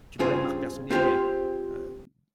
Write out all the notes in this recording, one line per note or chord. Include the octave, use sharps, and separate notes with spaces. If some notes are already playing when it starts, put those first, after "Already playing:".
G2 C#3 C4 F4 G#4 C5
C4 F4 G4 G#4 C5